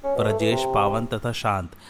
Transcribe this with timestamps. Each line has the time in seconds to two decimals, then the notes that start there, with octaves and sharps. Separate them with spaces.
0.04 C#4
0.16 B2
0.28 A3
0.40 E3
0.52 C3